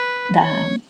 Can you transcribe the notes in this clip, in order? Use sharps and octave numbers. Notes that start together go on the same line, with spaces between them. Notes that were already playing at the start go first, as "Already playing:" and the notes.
Already playing: B4
C#5